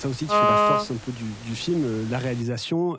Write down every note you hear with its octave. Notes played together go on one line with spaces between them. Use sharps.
G#3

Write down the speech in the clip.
ça aussi qui fait la force un peu du, film, euh, la réalisation